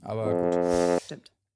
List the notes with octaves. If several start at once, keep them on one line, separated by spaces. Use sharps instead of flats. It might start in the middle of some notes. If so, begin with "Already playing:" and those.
F2